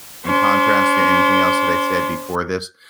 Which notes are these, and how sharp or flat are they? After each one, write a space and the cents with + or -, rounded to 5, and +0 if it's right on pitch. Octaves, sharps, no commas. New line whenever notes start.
C#4 +45 C5 +0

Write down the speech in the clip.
in contrast to anything else that I said before this?